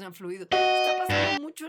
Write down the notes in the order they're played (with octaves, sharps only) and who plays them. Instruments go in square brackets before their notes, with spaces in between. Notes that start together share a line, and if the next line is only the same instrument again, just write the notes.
[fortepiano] F#4 [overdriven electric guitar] D#5
[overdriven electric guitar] G2
G4